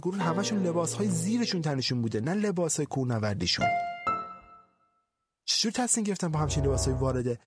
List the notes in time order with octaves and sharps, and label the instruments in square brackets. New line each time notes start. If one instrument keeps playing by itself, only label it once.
[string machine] A#2 [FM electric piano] B3 [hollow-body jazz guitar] D4 G4 A#5 [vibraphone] G#4 A#4 B4
[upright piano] F5
E6
[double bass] C2 F#2